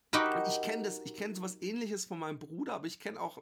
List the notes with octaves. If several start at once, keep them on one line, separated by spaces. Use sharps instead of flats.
D#4 F#4 G4 A#4 B5